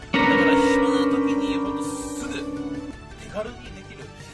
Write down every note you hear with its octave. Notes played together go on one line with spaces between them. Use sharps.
C#4 D4 A#4 B4 A#5